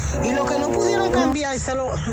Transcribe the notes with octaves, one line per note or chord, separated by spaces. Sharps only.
B2 C#4
A#2
B3
C4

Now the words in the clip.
y los que no pudieron cambiar se lo